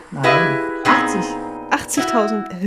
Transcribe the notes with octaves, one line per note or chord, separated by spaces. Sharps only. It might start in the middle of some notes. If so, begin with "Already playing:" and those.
E4 G4 G#4 B4 D#5 F5
A#2 B3 C4 D#4 G#4 C5
E4 F#4